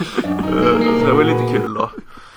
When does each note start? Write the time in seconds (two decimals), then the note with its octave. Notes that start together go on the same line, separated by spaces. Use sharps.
0.24 F#2 D4
0.43 F#2 D#4
0.62 A#3 G#4
0.75 A#4
0.81 A#3
0.88 A#4
1.00 A#2 A#4
1.12 F#4
1.20 A#2 G#4
1.30 B4
1.39 B2